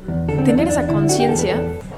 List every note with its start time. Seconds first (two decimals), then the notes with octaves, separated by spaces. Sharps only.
0.08 E2
0.28 D3 A4
0.38 C4
0.48 E2 D4
0.58 E4
0.68 E2 D4
0.89 D3 E4
1.09 D3 F#4
1.20 G4
1.29 E2 A4
1.39 B4
1.49 E2 A4